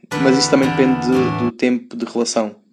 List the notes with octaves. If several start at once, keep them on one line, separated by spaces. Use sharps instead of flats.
E2 D3 B3 D4 B4
E2 D3 B3 D4
A2 E3 A3 D4